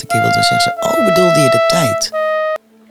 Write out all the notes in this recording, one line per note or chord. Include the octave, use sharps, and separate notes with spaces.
F5
E5
D#5